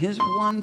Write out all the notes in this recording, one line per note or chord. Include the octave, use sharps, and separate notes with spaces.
C6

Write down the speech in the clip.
his one